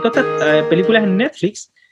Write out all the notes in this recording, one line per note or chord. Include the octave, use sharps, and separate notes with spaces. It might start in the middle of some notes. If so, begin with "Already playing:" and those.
Already playing: A#3 D#4
D#3 G#4
A#3 A#4
D#3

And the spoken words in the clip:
Todas estas eh, películas en Netflix